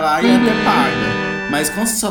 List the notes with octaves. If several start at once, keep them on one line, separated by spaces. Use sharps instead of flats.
D#3 G3 B3 A#4 B4 G5 A5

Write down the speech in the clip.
lá e até paga. Mas quando você só